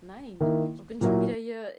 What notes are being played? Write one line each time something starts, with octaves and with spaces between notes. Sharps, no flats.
D#3 A#3 E4
A#2 F#3 A#3 E4